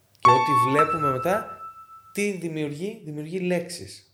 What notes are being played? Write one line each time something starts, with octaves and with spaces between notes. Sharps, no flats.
A5 C#6
E6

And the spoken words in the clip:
Και ό,τι βλέπουμε μετά, τι δημιουργεί, δημιουργεί λέξεις.